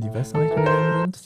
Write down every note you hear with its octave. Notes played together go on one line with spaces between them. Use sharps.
A2
A4
E3
A#4
C5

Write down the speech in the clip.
die Western-Richtung gegangen sind.